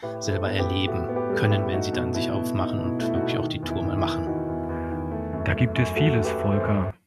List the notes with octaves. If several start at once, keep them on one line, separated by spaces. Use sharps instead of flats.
A2 G4 B4
A2
A4 C5
B3
G4 B4
B3
A2 F#4 A4
B3
G4 B4
G3 A4
G4 B4
A2
G4
A3 D#4 F#4
B2
B2 E4
B2
B2 D#4
B2
E4
A3 E4
D#4 F#4
B2
D#3
E2
E4
D#3
E4
E2
D#3 D#4 F#4
E2
E2
D#3
A3
F#2
A3
F#2
A3 F#4 A4
F#2
G4 B4
A3
A4 C5
F#2